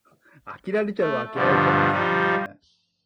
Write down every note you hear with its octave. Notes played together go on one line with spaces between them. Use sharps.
A3
G2 B2 D3 F3
F3 G3 D#4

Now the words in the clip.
飽きられちゃうは飽きられちゃいますよね。